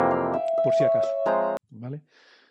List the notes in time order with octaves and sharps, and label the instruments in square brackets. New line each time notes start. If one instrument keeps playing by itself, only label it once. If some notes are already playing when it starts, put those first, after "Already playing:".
Already playing: [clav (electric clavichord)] F2 C3 E3 A#3 [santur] G5
[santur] F5
E5
E5
C#5
E5
[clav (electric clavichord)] F3 G#3 C4 F4 C5 [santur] A#5